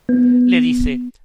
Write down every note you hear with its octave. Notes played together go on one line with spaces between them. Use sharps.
B3